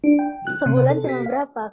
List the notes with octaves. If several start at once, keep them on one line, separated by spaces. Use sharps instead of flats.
D4
G5
F#6
C3
A4
B6
F5